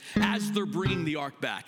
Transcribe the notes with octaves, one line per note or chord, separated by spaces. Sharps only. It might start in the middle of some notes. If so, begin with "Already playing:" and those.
G#3
C3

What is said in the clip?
as they're bringing the ark back.